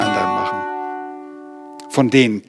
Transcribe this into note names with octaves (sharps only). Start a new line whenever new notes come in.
D4 F#4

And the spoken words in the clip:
anderen machen, von denen